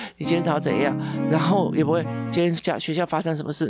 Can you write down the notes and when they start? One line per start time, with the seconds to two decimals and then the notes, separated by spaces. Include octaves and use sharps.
0.23 C#3 C4 D#4
0.47 F3
0.68 G#3 C4 D#4
0.91 C#3
1.13 A#3 C#4 D#4
1.35 F3
1.58 A#3
1.81 A#2
2.02 A#2 A#3 C#4